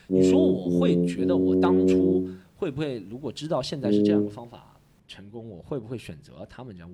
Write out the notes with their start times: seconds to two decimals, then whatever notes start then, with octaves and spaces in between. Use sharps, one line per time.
0.11 F#2
0.65 F2
1.19 F#2
3.84 G#2